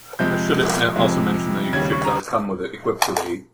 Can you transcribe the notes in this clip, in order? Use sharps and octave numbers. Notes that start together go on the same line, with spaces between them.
F2 C3 F3 G#3 G6
F2 C3 F3 G#3
D#2 C#3 G3 G#6
C#6
A#5